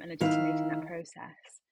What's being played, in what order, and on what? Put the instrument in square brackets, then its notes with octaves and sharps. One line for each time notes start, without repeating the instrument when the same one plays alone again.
[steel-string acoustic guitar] D#3 E4 F5